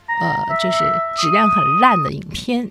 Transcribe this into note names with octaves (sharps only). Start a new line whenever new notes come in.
A#5
E5
D#6